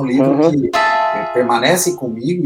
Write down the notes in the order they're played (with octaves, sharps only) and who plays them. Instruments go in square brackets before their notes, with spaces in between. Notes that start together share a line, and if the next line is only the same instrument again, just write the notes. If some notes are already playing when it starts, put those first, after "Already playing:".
[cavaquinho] F4 G#4 E5 A5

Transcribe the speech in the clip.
um livro uhum. que é, permanece comigo